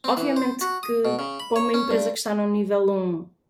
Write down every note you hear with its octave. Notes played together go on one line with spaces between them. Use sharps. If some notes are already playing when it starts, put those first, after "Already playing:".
C4
E3
C5
F#4
D#6
B2
C#3
B5
C#5
C#4
G2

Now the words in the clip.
Obviamente que para uma empresa que está no nível 1,